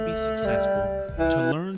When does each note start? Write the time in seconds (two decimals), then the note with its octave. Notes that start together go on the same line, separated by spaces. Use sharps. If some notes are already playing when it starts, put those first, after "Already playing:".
Already playing: A3
0.45 G3
1.19 E3